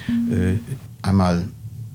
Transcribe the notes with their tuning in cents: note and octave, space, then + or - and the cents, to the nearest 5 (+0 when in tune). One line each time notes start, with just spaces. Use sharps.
A#3 +10